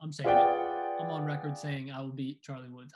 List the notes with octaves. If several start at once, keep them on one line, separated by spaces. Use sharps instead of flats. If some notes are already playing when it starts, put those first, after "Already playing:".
F4 G#4 B4 D5 F#5 G5